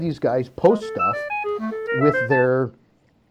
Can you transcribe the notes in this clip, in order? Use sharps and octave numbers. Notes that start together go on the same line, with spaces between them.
G#3
A4
E6
D5
G#5
G#4
A3
A4
A#4
E5
C5
A5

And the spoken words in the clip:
these guys post stuff with their